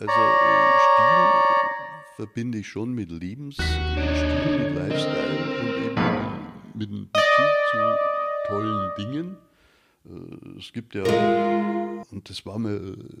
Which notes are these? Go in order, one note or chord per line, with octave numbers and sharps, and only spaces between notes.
C#5 D5 A#5
D#2 F#4 F#6 B6
D4 D#4 C#5
D3
C4 A#4 D#5
B1 F2 G#2 A#3 F4 B4
D5 D#5
G#3 F4 A#4